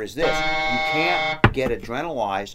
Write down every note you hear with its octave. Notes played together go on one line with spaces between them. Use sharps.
D#5 G5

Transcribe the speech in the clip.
is this: you can't get adrenalized